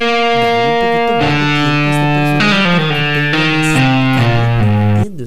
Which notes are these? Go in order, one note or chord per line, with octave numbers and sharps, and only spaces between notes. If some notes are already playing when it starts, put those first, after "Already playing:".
Already playing: A#3
D3
G#3
G3
F3
D#3
D3
D#3
C3
A#2
G#2